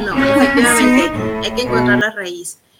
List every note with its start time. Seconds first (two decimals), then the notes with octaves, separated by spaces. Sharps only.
0.16 C#4
0.62 D#4
1.13 A2
1.66 B2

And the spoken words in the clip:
No, efectivamente, hay que encontrar la raíz.